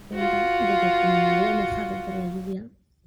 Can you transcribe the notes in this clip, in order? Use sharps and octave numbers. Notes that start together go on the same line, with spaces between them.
F4 F#4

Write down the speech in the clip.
cuenta de que como me había mojado por la lluvia